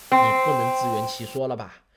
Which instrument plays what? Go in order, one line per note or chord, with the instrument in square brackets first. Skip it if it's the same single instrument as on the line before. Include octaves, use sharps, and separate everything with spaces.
[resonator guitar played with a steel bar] C4